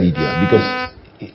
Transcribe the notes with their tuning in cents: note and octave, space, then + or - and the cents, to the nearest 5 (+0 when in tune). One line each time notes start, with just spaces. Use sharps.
B3 +40